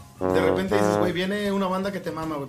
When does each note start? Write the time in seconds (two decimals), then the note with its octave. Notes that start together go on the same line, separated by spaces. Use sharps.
0.21 F#2
0.71 G#2